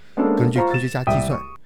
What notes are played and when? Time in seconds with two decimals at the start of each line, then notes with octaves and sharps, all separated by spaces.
0.17 G#3 A#3 B3 C#4 D4 A4
0.56 F4 C5 A#5 C#6
0.70 A6 E7
1.07 C2 G4 E5 G5 D#6 D#7
1.32 C#6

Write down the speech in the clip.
根据科学家计算，